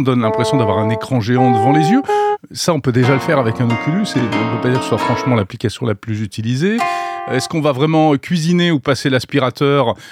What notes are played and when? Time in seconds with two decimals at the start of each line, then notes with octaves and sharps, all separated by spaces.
0.23 A3
1.38 G4
2.08 G#4
3.02 F2 A#2 F#3 F#4 D5 C6
3.70 D#4 C#5 F5 A#5
4.14 A#2 D4
4.32 F2 A3 C#4 D#4 D#5 C6
4.75 D#4
4.98 B2 E4 A4 A#4 C#5 G#5
6.78 F4 G4